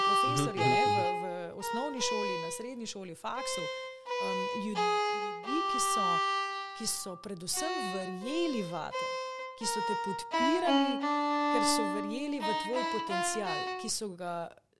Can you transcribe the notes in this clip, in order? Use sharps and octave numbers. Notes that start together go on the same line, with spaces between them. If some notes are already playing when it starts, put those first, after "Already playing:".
Already playing: G4
G#4
A#4
B4
C5
B4
G#4
G4
F#4
C5
C5
A#4
E4
C#4
D4
D#4
E4
F4
F#4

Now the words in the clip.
profesorje ne, v, v osnovni šoli, na srednji šoli, faksu, um, ljudi, ki so, ki so predvsem verjeli vate, ki so te podpirali, ker so verjeli v tvoj potencial, ki so ga